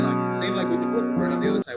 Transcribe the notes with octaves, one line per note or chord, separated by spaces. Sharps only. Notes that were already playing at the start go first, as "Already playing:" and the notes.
Already playing: B2 F#3 G#3 C#4
F3
G3